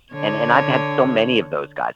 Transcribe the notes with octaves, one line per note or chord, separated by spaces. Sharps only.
D3 C#5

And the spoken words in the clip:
and and I've had so many of those guys.